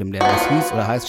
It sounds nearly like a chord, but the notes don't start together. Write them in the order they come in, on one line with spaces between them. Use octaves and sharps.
F#4 B3 F4 B4